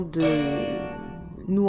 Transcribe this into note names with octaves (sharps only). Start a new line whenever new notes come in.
A#3 D4 F#4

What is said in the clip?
de nous